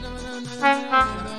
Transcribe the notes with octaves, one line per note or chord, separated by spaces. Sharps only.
C#4
C4